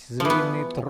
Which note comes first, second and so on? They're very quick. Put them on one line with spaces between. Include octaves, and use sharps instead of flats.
F3 E3 B3